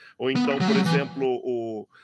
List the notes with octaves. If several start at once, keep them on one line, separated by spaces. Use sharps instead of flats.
B3
F#3
A3
F#3
E3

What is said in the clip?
Ou então, por exemplo, o,